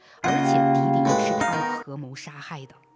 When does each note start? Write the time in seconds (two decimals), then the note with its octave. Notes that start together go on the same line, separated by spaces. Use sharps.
0.24 C#3 A#3 F4 D#5 F#5
0.43 G4 F5 G5
1.05 A2 G#3 B4
1.41 D#4 F5
1.53 D#3 B3 D#4 A#4